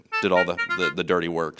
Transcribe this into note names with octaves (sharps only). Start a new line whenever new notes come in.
A4
A#4
A#4
F4
F4